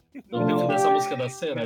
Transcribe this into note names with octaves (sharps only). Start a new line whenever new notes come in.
F3 A3 D4 F4
G4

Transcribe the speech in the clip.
Do riff Não, dessa música da cera?